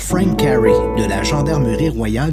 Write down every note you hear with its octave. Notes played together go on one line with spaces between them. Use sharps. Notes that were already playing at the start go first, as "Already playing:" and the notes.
A1 G#2 E3
A4
B4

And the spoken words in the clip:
Frank Carey de la Gendarmerie royale